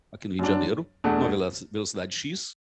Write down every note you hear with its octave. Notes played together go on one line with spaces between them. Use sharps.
F#2 F#3 D4
E2 B2 A3 D4 F#4